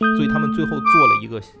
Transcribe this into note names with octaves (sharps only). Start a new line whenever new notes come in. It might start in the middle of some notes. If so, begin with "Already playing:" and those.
A3 D#6 G6
D6